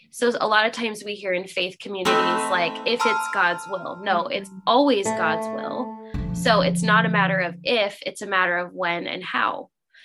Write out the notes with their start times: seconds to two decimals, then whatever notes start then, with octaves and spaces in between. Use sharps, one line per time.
2.05 A3 C4 D#4 B4 E5
3.00 A5 A#5 C6 E6 F6
5.05 A3
6.14 D3 F3